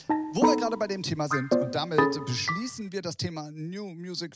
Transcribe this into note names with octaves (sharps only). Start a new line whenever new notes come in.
D#4 A5 A#6
B3 D#4 A4 A#5 B5
C6 D#6 F6 G6 A6 C7
B3 F4 C5 D5
C#4 G#4 A4 B5 D#6 A6
D6 B6